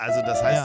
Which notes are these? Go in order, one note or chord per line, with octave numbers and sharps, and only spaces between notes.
E5
F5
D5
E5